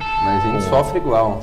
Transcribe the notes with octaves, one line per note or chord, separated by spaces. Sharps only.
A4